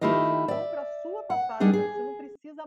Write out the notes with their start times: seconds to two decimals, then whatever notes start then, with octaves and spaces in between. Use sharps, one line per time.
0.01 D#3 A3 E4 F4 G4 D#5
0.48 D5 E5
1.30 F#5
1.60 G3 D4 D#4 G#4
1.73 G#4